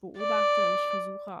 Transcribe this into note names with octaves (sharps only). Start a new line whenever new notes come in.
D5